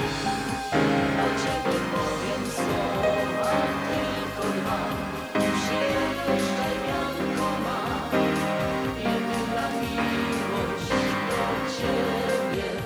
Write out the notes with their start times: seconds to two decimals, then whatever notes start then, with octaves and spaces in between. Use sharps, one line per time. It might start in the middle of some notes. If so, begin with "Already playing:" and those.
Already playing: C#2 C3 D#3 G#3 C#4 A#5
0.26 G5
0.72 C#2 C3 D#3 G#3 C#4 F5
1.19 G5
1.65 G1 G2 F3 C4 A#4
2.57 G1 G2 F3 C4 F5
3.03 D#5
3.50 G1 G2 G3 C#4
4.42 G1 G2 G3 C#4 D#5
5.35 G#2 G3 C4 D#5
5.81 C#5
6.27 G#2 G3 C4
7.20 G2 D#3 G3 C4
8.12 G2 D#3 G3 C4 D#5
9.05 G1 G2 G3 A#3 F5
9.52 F5
9.98 G1 G2 G3 A#3 A#4
10.90 G#1 G2 G3 C4 C5
11.83 G#1 G2 G3 C4 C5
12.29 C5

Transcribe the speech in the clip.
ciebie powiem słowa tylko dwa. Przyjeżdżaj wianko ma. Jedyna miłość do ciebie